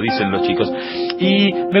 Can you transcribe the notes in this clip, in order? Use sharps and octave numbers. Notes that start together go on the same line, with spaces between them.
C4 G5
F4
C4
F4
C4
F4